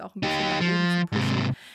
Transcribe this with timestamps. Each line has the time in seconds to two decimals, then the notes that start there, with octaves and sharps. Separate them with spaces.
0.23 D#4 G4
0.61 F3
1.12 G#2 C3